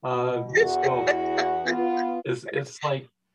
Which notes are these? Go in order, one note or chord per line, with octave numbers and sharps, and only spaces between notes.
B2
E2 E4 F#4
B3 F4